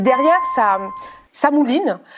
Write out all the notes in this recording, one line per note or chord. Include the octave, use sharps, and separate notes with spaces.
C6